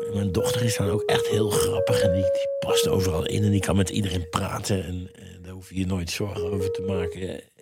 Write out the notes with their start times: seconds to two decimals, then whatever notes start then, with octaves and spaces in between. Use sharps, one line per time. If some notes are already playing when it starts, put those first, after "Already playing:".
Already playing: A#4
0.40 B4
0.86 G#4
1.08 A#4
1.31 G#4
1.54 A#4
1.77 C#5
1.90 B4
2.02 C#5
2.23 C#5
2.70 A#4
6.37 G#4
6.60 A#4
6.83 A#4
6.94 G#4